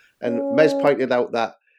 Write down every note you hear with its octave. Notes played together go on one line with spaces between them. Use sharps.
C#4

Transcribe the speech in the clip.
and Mez pointed out that